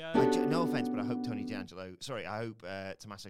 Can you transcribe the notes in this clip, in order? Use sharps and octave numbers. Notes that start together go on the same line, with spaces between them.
B3 C#4 D4 F#4 G4 A4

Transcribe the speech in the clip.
Uh, I ju- no offense, but I hope Tony D'Angelo, sorry, I hope uh, Tommaso